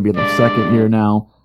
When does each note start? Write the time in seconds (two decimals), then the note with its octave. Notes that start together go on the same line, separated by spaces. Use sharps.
0.17 G3 G#3 D4 D5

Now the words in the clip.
to be in their second year now.